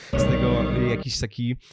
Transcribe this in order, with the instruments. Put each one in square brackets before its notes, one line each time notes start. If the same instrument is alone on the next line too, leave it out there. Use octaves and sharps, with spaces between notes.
[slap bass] B1 D3 [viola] D#3 G3 [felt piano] C#5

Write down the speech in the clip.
z tego jakiś taki